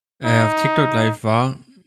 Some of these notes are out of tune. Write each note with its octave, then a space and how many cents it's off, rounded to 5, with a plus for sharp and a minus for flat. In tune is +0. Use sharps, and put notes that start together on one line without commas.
D#4 +10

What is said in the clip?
äh, auf TikTok live war